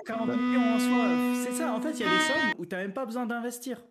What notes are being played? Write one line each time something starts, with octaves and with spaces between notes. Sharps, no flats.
B3
D#4